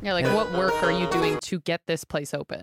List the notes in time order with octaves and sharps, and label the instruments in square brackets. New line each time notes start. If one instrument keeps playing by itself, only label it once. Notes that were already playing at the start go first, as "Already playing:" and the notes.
[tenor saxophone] D#3 [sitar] B4
[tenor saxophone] C#3
[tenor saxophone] D#3 [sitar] A#4
[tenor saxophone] C#3
C#3
[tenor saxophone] B2 [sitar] F#4
[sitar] G#4